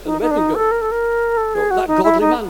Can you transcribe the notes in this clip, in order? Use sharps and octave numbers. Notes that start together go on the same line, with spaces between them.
D#4
D#4
D4
D#4
A4
A#4
A4
A#4
A4
G#4
F#4
D#4
E4
D#4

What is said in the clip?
and Abednego. You know, that godly man,